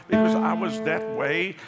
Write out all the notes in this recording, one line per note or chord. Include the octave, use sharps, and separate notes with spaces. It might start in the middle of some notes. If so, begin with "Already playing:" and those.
A3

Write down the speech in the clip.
because I was that way.